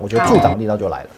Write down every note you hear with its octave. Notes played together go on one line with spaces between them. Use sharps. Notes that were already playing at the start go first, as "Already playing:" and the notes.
F4
G1 F2 C#3 F#4
F4